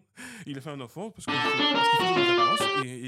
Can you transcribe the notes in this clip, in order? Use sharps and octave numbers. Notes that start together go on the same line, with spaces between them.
D3
A4
D4
A#4
F#4
F4
D5
G4